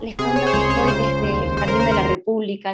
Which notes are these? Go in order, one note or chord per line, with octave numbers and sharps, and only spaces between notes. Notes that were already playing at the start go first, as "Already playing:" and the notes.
C3 G#4
C#5
C5
C#2 C#5
C#5
C#3 C5
D#2
C#3 C5
A#4
C5
A#4